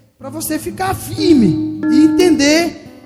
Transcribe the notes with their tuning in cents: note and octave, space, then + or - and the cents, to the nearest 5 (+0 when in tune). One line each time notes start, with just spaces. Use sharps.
D#4 +0
D#4 -15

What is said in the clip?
para você ficar firme e entender,